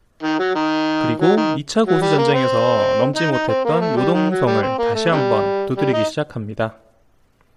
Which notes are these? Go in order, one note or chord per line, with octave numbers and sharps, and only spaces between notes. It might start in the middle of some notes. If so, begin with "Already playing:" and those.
D#3
F#3
D#3
F#3
D#3
F#3
G3
A#3
C4
D#4
D#4
C4
A#3
A3
G3
D#3
F#3
G3
C4
A#3
A3
C3 D#3 G3
G3
D#4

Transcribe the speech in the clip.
그리고 2차 고수전쟁에서 넘지 못했던 요동성을 다시 한번 두드리기 시작합니다.